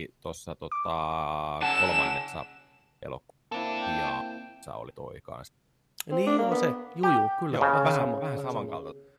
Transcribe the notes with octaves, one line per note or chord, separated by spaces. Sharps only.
D6
C#3 F#5 G#5 A5 E6 E7
A#3 C4 D4 E4 A4
G5
C4
D4
A#3
B3
G4
C#3